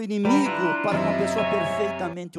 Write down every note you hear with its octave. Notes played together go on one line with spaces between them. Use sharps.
G3 B4 F#5 A#5 B5
D4 E4 F4 F#6
F#2 C3 D#5 E5
C#5 G#5